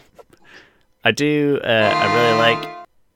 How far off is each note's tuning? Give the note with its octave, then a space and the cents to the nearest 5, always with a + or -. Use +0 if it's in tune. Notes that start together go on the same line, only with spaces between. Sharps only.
D#3 +0 A3 +0 F4 +0